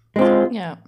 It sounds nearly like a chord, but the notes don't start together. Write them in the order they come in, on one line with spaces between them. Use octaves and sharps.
G#3 C4 F4